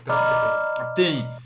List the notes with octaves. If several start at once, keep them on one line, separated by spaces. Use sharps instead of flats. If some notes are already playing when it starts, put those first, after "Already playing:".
D5 D#5 A#5 B5 D6 F6